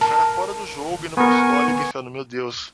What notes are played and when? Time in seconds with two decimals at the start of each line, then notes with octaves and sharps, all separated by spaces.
0.01 A#4 A5
1.17 B3 A#4 G#5 C#6